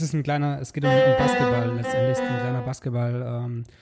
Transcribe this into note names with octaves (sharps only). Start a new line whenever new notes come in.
C4
B3
C4
B3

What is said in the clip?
ist ein kleiner, es geht um, um Basketball letztendlich, es ist ein kleiner Basketball-Trailer,